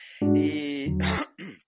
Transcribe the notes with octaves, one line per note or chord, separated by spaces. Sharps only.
G#2 G#3 D4 F#4
E2 D3 F#3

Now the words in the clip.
E.